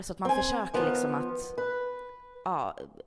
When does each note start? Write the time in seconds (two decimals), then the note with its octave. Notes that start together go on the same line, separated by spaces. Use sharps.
0.25 C4 G#5
0.74 D#3 F3 B3
1.58 B4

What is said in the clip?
Så att man försöker liksom att ja,